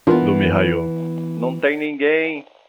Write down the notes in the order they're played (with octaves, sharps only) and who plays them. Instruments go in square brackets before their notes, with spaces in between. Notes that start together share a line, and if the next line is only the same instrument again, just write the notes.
[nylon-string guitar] E3 B3 [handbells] D4 F4 A#4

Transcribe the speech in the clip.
do Mihail. Não tem ninguém!